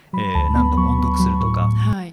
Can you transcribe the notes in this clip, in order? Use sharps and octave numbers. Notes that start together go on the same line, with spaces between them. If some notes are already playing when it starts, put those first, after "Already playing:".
F#3 B5
D2 A5
B3 B5
F#3 C#6
B3
F#3
A2 C#6
A2 C#6